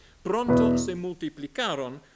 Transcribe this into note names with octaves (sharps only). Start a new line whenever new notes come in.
E2 B2 B3 E4 B4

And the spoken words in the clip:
pronto se multiplicaron